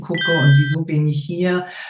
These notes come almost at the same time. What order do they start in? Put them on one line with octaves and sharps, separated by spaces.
B6 G7 G6